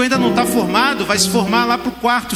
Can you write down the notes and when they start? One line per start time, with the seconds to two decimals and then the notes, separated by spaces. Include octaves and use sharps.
0.14 D#3 G3 C4 E4 F4
0.35 A#3 B3 C#4 D#4 F#4
1.13 F#3 G3 C5
1.44 G3 F4